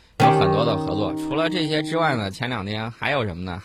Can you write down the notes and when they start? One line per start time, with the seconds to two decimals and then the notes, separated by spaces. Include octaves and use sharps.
0.20 D#3 C#4 G4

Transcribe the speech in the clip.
有很多的合作。除了这些之外呢，前两天还有什么呢？